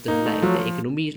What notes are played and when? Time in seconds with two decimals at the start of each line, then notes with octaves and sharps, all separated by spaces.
0.08 A#3 D#4
0.26 A3
0.42 F3 F#3
0.59 F3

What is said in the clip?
tegelijk. De economie